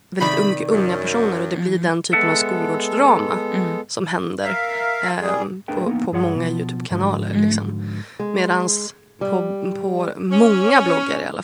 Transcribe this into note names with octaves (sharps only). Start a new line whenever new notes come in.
C3 D#3 D5 B5
F#2
G#3 B3 A4 E5 F#5 A5
A#4 E5 F5
G3 G#4
A3 D4 G#4 A#4 B4 G5
A#3 B3 D#4
G2 G#4 C#5 F#5
B2 F3
G#2 D3 F3 F#4
G#3
G3
C#4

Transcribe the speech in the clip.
väldigt mycket unga personer och det blir den typen av skolgårdsdrama som händer ehm, på, på många Youtube-kanaler. Liksom. Medans på, på många bloggar i alla